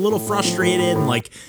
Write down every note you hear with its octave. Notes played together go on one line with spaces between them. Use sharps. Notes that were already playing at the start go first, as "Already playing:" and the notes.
Already playing: A4
A2
A2
F3 C5
A2 A#4
A2 A4
A2 G4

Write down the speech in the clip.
little frustrated, and like